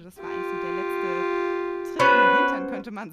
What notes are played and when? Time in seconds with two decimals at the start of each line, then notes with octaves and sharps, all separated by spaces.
0.20 F4 G4
2.00 B3 C#4 B4 C5